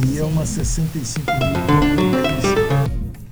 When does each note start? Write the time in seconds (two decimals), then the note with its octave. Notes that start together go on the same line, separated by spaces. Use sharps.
1.28 F5
1.41 E5
1.55 F2
1.68 D3
1.82 D4
1.98 F#3
2.13 C4
2.24 E5
2.44 G3
2.56 A4
2.70 C#3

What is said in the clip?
Seria Sim. umas 65 mil para iniciar.